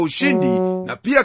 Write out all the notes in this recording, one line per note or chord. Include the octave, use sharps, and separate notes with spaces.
F#3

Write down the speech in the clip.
ushindi na pia